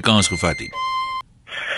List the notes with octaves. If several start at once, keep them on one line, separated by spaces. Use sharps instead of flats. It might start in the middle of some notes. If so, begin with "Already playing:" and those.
C7
C6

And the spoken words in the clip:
kans gevat nie.